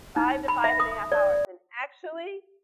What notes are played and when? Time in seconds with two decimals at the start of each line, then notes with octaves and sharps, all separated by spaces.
0.16 D#4
0.48 B5
0.64 E5
0.80 D#6
1.12 D5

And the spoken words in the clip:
Five to five and a half hours. And actually,